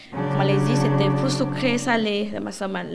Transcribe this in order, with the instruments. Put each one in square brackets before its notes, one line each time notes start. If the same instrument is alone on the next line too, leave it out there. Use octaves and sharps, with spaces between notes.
[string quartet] C#3 [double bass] F#3 D4